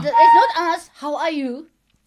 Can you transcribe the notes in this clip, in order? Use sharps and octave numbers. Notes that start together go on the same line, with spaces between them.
A#5